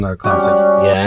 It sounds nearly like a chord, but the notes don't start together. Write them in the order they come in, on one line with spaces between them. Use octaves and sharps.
F#4 G4 G3 C#4